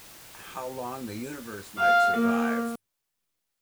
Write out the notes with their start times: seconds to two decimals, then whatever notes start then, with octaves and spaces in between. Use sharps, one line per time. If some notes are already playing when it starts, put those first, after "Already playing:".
1.79 F5
2.16 A#3